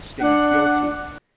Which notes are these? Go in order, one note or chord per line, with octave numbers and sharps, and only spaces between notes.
D4 F#5